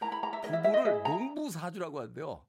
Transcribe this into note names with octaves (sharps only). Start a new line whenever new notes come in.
E4 A#4 A#5
B5
A#5
E5
E4 A#4 D#5
E5
E5
D#5
E4 G#4 B4 E5
A#5